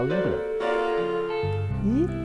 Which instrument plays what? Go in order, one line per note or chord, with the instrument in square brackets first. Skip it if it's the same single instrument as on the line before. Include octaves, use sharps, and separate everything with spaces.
[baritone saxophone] A#3 [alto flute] A4 [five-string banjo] B4 C5 D5
[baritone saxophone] A#3 [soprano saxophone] F4 [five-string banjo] F#4 D5 F#5
[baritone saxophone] C#3 [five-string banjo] F3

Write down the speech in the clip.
lembrando. E